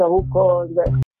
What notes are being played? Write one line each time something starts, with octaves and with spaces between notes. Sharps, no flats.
C3
C3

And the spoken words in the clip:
ארוכות, ו...